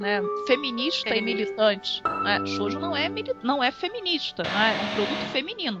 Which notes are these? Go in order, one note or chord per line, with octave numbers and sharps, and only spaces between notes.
G#4
D6
C#6
C5
C#7
G4
G2 E6
C#2 F#2